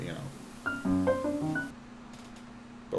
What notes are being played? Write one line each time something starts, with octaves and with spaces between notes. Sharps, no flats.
F6
F#2
C5
D4
D#3
F#6